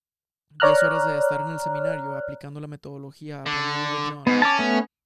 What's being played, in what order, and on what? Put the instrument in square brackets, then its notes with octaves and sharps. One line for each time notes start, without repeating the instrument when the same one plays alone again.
[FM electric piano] C#5 D5 A#5 F6 F#6
[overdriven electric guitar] D3
[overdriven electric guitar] G#2 [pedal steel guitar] B3
[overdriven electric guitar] C#4 [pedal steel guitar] A5 D6
[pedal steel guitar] A3 B3